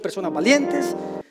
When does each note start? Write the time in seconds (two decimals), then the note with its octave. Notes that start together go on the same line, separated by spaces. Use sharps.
0.19 F2 D#3 G3 D#4
0.63 F4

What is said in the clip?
personas valientes,